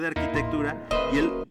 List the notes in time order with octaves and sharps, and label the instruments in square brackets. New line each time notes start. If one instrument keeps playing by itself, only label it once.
[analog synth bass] E2 [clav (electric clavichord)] A#3 D#4 E4
[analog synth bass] A#1 [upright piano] A#5 C6
[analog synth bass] D#1 [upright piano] A#3 [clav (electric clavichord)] B4 C5 E5 [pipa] D#5
[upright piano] F#3 A#3 C#4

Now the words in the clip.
de Arquitectura y él